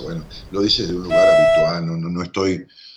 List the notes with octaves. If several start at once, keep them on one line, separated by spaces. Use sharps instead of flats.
E5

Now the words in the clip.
Bueno, lo dices de un lugar habitual, no, no, estoy